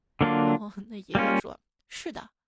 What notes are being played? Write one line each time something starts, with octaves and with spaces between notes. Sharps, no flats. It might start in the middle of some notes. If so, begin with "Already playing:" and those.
D3 F#3 A#3 D4 F4
G3 A#3 C#4 F4